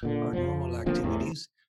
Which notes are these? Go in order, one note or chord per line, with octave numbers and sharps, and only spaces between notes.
A#2 D3
F2 F3
D3 F3 A#3 C4
A1 E2 A2 C3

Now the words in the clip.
our normal activities